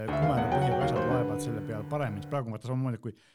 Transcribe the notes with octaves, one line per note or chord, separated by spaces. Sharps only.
D2 E5
F1 F5
E2 F#5
F#3 G5
F#5
F#3
G5
D#2 F5
D#2 C5
D3 B4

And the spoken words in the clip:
kumera põhjaga asjad laevad selle peal paremini, praegu on vaata samamoodi, kui